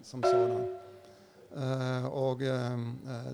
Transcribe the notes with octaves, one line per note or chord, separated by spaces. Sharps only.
F#4 D5 E5 F5